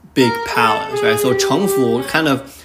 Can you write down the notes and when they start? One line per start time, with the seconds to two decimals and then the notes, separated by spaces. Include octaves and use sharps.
0.18 A#4
0.54 A4
0.91 G#4
1.26 G4
1.61 G4
1.97 C#4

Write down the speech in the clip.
big palace, right? So Cheng Fu kind of,